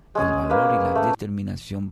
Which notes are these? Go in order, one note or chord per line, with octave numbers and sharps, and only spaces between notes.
G#3 C#4 G#4
A#3 B4
A3